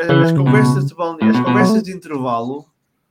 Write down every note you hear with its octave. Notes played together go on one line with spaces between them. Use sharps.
C#3 E3
E3
C#3
B2
A2
B2
B2
F#3
A3